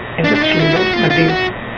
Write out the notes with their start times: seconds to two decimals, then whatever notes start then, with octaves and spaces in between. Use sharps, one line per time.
0.24 D4
0.34 D4
0.42 D#4
0.59 E4
0.76 F#4
0.93 F4
1.10 F4
1.28 F#4